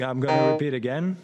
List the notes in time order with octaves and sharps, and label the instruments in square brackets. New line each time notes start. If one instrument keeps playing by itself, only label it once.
[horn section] D#3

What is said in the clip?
I'm going to repeat again.